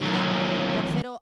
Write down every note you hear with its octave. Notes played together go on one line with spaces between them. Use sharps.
D#2 F#3